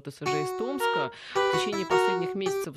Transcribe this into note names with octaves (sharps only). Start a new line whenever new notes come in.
F#4
A#4
G4 B4
F#4
E4
F#4 A#4
G4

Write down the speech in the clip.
ТСЖ из Томска. В течение последних месяцев